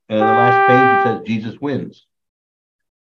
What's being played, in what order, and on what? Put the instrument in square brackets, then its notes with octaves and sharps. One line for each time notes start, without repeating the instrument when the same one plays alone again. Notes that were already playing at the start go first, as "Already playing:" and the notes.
[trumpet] G4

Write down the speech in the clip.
Uh, the last page, it says Jesus wins.